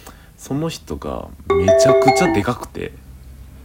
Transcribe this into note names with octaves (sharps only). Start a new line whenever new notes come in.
G4
E5
G4
G5
E4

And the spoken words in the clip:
その人がめちゃくちゃでかくて、